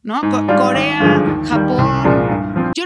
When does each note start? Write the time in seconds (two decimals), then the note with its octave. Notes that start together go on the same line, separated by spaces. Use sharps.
0.23 G#2
0.48 G3 D4 F4
0.75 G#1
1.00 G2 D3 F3 G#3
1.26 D#2
1.52 D#3 G3
1.78 C2
2.04 A#2 F3 G#3 D4
2.30 G2
2.56 F3 C4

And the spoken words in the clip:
¿no? Corea, Japón. Yo